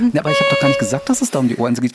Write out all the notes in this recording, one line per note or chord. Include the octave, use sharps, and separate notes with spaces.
C#5